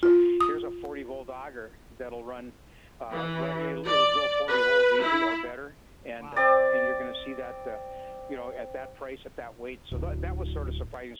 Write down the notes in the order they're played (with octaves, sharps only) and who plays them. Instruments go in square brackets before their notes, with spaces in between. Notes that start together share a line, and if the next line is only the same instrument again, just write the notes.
[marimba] F4
D#6
[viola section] E3
D5
B4
E4
[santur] C4 D5
[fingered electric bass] D1